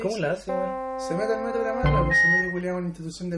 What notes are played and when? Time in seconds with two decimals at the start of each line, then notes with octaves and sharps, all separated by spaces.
0.49 C4
1.83 A#1 D3 C6
2.11 G#5 A#6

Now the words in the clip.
cómo sí. la hace, weón? Se mete al metro de la mala, pues se mete culiado en una institución de